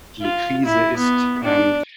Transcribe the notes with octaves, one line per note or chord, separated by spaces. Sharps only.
F4
E4
B3
D4